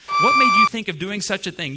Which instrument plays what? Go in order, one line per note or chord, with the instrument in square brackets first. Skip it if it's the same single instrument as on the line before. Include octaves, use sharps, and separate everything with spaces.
[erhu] D6